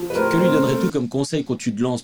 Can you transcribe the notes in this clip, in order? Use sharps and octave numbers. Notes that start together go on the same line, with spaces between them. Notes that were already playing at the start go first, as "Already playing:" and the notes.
Already playing: F3
B4
A2 A#4 C5
C4 A#4 C5
A3